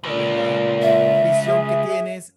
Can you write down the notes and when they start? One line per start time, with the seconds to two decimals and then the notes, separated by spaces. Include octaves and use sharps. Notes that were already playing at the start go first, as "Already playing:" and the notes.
0.04 C#2 A#2
0.82 E5
1.48 G#4